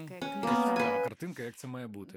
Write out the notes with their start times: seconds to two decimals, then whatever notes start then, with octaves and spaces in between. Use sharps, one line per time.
0.21 C#4
0.43 A#3 B3
0.76 B4 G#5